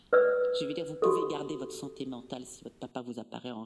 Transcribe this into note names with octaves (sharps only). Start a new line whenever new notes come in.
B4 D5 E6
F#4 G4 A4